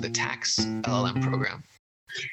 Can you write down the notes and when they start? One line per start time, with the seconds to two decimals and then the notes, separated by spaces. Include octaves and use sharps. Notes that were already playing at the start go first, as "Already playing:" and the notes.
Already playing: A#2
0.59 A2
0.87 B2
1.16 C3